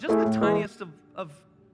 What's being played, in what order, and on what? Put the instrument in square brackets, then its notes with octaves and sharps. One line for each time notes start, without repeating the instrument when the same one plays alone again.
[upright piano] A3 E4 G#4
A2
E3 G#3